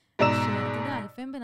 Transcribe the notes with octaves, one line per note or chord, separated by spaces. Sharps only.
G#2 B2 D5 A#5 E6 E7